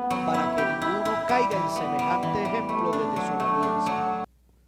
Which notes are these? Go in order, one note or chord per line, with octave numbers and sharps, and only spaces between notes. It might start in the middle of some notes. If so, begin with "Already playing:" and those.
Already playing: B3
F#3
E4
G4
E4
E4
G3
E3
B3
G3
E3
G3
A3
D4
F#3
A3
D4
F#3